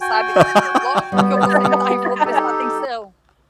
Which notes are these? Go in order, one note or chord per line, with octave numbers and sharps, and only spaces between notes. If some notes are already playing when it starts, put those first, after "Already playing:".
F#4 G5 G#5
G3 B3
D#4 G4 A4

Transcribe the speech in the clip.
sabe? Lógico que eu vou sentar e vou prestar atenção.